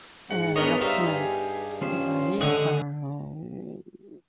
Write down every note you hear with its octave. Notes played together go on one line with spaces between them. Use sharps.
G#2 F#5
B3 D4 A#4 C#5 D#5
G3 D#4 C5 E5 F5
G2 G4 G#4
F3 C#4 C5
D3 D#5 F#5 G#5 C#6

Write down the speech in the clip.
euh, alors qu'on avait tout préparé. Euh,